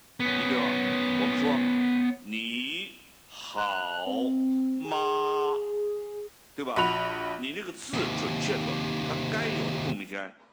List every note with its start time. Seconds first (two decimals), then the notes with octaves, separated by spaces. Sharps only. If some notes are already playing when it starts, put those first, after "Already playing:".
0.20 B3 C#4
3.57 F#6
4.06 C4
4.85 G#4
6.76 A#1 F#4 B5 F7
7.94 D#2 C3